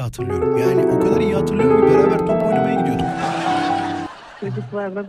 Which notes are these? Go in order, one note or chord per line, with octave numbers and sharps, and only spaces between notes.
C3 F#4
G#4
C3 A4
G4
F#3 F#4
E4
F#3 D#4
A4
E2
E2
C3 A4
G#4
D#3 G4
G#4
F3 A4
A#3 E5
E5
C3 F#5
F3 G5
E3 F#5
E3 G5
G2 F#5
G2 G5